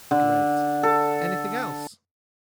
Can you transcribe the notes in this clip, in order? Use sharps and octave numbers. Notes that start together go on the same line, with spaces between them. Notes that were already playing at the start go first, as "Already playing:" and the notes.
D3
A4